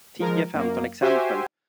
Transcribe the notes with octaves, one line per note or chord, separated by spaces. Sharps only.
F3 G#3 A#4
F#2 A#3
F#4 G4 C5 E5 G#5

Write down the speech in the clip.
10-15 exempel